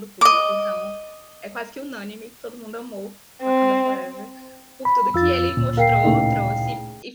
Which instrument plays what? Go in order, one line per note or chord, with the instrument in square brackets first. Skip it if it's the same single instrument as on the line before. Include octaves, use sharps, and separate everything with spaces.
[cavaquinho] D#5 D6
[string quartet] C4
[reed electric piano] B5
[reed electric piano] F2 F4 A6 [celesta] E6
[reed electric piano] D2 A#2
[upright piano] A#4 [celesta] F5 G5 C7
[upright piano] A2 C#3 D#4